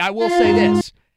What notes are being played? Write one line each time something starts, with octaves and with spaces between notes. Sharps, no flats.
F4
G#2